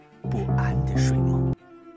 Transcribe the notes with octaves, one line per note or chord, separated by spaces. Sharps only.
C2
C2
C2
C3
F3